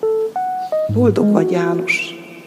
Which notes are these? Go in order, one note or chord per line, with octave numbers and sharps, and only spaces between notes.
A4
F#5
D#5
G#2
G#3
F#4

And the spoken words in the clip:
Boldog vagy János,